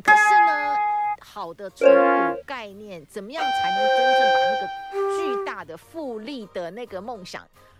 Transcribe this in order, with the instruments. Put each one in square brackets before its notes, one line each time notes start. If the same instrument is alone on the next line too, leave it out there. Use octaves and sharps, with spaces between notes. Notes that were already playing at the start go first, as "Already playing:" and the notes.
[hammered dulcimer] G#4
[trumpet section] C#4 F4 [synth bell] A#4 C5 C#5
[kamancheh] G5
[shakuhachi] C5
G4